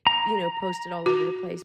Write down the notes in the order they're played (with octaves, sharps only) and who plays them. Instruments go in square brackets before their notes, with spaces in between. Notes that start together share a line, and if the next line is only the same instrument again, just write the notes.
[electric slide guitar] A#5
[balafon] F#4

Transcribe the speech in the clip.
you know, posted all over the place.